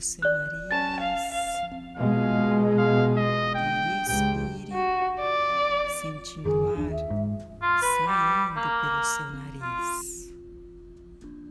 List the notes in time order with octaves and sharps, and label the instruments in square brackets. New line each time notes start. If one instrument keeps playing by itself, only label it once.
[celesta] D5 F#6
[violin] C#4 A5 [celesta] A6
[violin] F5
F5
[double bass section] B2 G#3 [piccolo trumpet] F5
[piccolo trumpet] F5
D#5
G5
[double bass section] C#2 [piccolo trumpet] G5
[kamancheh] F#4
D5
[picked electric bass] F#1 D#3 [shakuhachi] G#4
[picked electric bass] D#2 [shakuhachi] D4
[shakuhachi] E5
[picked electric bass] G#2
[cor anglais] F4
B4
G3
A#3
F4